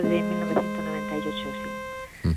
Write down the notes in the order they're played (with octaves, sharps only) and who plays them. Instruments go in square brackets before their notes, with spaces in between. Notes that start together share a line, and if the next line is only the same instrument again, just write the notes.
[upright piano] G#3 [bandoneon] C5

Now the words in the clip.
desde 1998, sí.